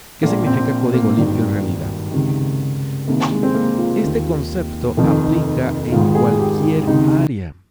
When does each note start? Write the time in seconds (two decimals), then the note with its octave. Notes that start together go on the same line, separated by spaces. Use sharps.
0.23 A#1 A#2 A#3
0.46 C4
0.94 A#3
1.17 G#1 G2 D#3
2.12 C#2 C3 D#3
3.07 C2 C3 D#3 A#3
3.31 G#3
3.43 C4
3.54 A#3
3.78 F4
4.02 D#2 D#3
4.97 F1 F2 D#3
5.92 G#1 G#2 D#3 F4
6.15 G#4
6.39 G4
6.87 C#2 C3 D#3 D#4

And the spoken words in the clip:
¿qué significa código limpio en realidad? Este concepto aplica en cualquier área.